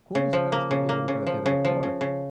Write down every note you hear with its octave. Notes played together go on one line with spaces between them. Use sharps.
C#3
F3
A#3
C#3
A#3
C#3
F3
C#3
F3
C#3
C#3